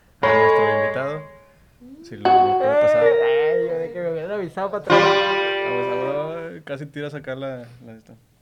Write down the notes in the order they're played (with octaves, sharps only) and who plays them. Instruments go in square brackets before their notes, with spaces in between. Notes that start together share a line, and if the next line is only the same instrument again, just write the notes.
[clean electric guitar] G#3 [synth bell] A4 [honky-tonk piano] C#5 [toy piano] A#5 B5
[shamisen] F#4
[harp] A#4 A#6
[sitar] G3 F4